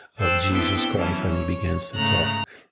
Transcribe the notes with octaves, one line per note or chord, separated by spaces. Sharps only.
A4 C5 G5 E6 F#6
B3 C4 D4 E4 A4 G5
E3 F#3 C#4 E4 A5 F6
C#5
G#2 C#3 A3 A#5 F#6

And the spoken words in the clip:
of Jesus Christ, and he begins to talk